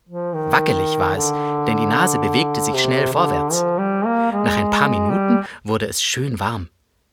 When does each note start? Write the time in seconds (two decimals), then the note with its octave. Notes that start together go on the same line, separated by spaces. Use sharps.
0.09 F3
0.35 D#3
1.15 D3
2.74 C3
3.13 D3
3.52 F3
3.78 G3
4.05 A#3
4.32 G#3
5.11 G3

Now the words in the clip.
Wackelig war es, denn die Nase bewegte sich schnell vorwärts. Nach ein paar Minuten wurde es schön warm.